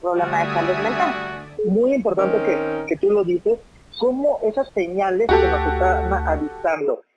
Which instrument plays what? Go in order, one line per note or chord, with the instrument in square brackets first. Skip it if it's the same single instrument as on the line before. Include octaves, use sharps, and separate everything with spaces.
[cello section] D3 A3 D5 [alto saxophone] G3 [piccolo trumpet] F#4 [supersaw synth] E5 G#5 D#6
[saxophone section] D#3 C4 C#4 D#4 A#4
[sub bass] D2 [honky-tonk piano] F#4 G4 A4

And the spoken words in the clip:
problema de salud mental? Muy importante que, que tú lo dices, como esas señales que nos están avistando.